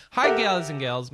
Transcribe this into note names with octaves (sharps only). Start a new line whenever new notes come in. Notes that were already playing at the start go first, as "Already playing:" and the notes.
G4 A4 A#4 E5 F#5